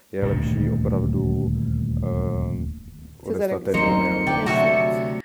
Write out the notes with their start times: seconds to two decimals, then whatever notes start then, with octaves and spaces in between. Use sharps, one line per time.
0.22 D#1 D2 G2 B2
3.74 D2 F#3 A#3 C4 D#4 C5 C#7
4.26 D3 F#3 A3 D5 G5 A5
4.46 D2 C3 F#4 C#5 E5 A5